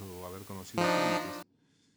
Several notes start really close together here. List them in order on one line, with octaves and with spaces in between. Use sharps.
F3 D#4 D4